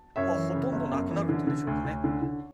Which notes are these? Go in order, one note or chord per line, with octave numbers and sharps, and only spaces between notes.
F#2 C#5 E5
E3
C#3
G1
F#2
E3
D3
D3
D2
D2
D3
D3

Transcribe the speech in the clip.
まあほとんどなくなるっていうんでしょうかね。